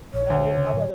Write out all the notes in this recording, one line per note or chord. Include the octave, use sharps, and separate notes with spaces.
A#1 C#5
D2
C#3
A2 D3 F#3